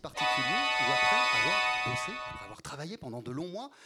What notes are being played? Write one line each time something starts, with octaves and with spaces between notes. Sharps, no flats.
D#5 F#5 A5 B5 C#6 D#6